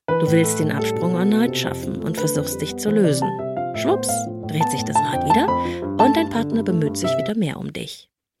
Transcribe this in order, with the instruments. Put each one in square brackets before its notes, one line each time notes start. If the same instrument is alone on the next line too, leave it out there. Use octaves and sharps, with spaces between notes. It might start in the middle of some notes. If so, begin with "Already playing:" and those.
[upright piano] E3 B4
A2
A3
A2
G3 A4
B2
B3
B2
C3
F2
F3
A3
D3 B4
F2
G3
B3
E3 C5
C3 D5
G3 A5
C3 E5
F3 F5
A2 E5
B3 C5
A2 F5
F3
A2
B3 A5
A2
D3 A5
F2 G5
A3 A5
F2 B5
F3
G2
A3 A5
G2
D3
G2
A3
G2
C3 E5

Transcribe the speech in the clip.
Du willst den Absprung erneut schaffen und versuchst dich zu lösen. Schwupps, dreht sich das Rad wieder und dein Partner bemüht sich wieder mehr um dich.